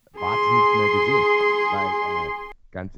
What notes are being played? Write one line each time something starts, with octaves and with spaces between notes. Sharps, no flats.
G#4 C6